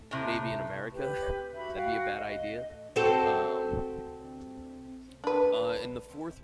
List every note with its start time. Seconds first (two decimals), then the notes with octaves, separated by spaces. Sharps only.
0.11 A2 C3
0.93 G4 B4
1.56 F#4 E5 B5
1.75 F#4 F5 G5
2.16 D#5
2.96 C4 F#4 A4
5.24 D4 B4